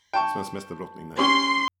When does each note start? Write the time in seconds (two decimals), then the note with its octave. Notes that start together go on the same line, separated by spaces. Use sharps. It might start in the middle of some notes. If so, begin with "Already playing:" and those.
0.13 G5 A5 C#6
1.18 C#4 G4 C6 C#6